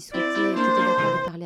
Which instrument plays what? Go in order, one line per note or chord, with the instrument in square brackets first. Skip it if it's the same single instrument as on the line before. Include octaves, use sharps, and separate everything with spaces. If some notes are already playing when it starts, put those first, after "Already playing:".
[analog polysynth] C4 E4 [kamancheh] D5
[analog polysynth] C4 E4
[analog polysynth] A#3 D4 [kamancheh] C5
[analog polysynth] A#3 D4
C3 E3